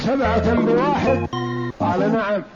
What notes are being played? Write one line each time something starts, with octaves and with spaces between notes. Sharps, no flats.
E2 F3 A4 D#5 E5
E3 G#3 D4 D#4 F4 F#4
F#2 D#3 A#3 F4 G#5
B2 B3 F4 C6 A#6
G#2 G#3 A#3 C#4 D4
E3 C4 C#4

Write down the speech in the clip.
سبعة بواحد قال نعم.